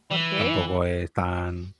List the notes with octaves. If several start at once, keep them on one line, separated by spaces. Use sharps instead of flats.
E3